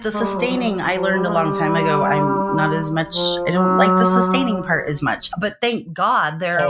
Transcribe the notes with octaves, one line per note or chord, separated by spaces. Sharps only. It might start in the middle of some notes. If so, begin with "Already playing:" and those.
G#3
G3
F3
F#3
F3
G3
G#3
G3
F3
F#3